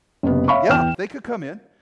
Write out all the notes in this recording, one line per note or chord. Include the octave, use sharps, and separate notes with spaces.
F#1 C3 B3
C#5 E5 F5 B5 C#6
E2 E3 G5 F6 E7